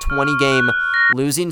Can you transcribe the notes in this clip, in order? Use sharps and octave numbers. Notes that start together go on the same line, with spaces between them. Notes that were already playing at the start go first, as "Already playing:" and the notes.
Already playing: C#6
F6
F#6
A#6